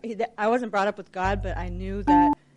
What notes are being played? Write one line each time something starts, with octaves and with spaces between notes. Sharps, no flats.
G1
D4 A5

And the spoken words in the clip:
he- I wasn't brought up with God, but I knew that